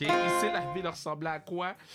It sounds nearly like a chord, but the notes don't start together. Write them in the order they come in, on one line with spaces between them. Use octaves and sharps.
G#3 F4 C4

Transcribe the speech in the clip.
Il sait la ville ressemblait à quoi,